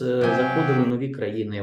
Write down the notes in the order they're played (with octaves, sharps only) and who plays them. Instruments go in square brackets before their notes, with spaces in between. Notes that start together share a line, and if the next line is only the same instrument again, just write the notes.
[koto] C3 G#5 [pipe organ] F#3 G4 G5